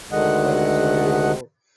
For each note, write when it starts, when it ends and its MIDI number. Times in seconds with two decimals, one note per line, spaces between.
0.12 1.31 38
0.12 1.31 50
0.12 1.31 51
0.12 1.31 56
0.12 1.31 75
0.12 1.31 78